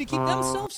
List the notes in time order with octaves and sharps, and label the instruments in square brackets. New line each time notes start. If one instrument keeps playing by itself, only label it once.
[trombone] C3